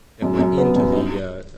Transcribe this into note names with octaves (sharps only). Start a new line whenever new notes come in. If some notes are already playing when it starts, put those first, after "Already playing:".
F#2
F#2
B3
F#2
D#4